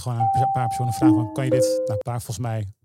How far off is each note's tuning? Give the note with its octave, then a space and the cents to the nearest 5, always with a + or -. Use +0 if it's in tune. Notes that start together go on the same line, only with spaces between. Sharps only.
G5 -5
D#4 +20
C5 -25